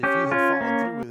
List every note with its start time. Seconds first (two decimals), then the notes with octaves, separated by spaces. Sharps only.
0.03 C#4 G4
0.32 C#4 F4
0.61 A#3